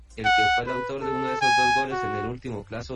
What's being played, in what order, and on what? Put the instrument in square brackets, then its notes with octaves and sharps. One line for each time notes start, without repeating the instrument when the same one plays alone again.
[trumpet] F#5
B4
A4
G#5
F#4